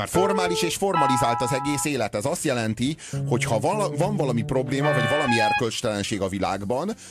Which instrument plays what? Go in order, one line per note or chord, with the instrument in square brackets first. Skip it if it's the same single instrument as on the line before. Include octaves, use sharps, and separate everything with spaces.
[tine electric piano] A4
G#5 B5 E6
[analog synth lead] C#3
D3
[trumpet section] C4 F#4 D5
G#5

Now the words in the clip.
formális és formalizált az egész élet. Ez azt jelenti, hogy ha vala, van valami probléma, vagy valami erkölcstelenség a világban,